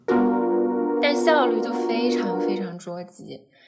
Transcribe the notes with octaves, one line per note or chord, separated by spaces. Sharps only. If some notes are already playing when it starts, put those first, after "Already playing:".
B3 D4 F4 F#4 A#4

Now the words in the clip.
嗯，但效率就非常非常捉急，